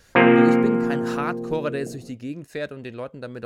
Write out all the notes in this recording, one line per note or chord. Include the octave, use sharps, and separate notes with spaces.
C3 F3 A#3 C4